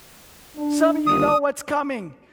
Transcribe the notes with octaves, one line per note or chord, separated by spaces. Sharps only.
D4
G1 D#2 D#6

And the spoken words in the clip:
Some of you know what's coming